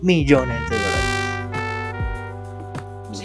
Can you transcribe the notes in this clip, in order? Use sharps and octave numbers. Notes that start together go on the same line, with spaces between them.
A#4
G4
A4
A#4